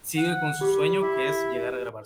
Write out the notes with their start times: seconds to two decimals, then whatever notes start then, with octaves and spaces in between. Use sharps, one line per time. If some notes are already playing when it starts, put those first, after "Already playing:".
0.17 F#5
0.61 G3 G4
1.03 E4